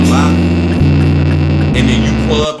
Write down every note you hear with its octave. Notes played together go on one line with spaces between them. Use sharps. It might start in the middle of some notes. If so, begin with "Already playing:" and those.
Already playing: F2 F3 B3 D4
F2 D3 G#3 C#4
C#2 B2 A3